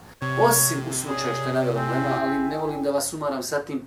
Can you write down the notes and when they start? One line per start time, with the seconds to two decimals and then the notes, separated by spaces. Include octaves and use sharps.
0.22 C3 C#5
1.08 G#4 C#5 D5
1.76 C4 E4 G5 G#5